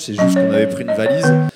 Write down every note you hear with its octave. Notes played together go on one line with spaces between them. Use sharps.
F#3 C#4 D#5
C#5
C#5
D#5
C#5
D#3 B3 B4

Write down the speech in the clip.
C'est juste qu'on avait pris une valise.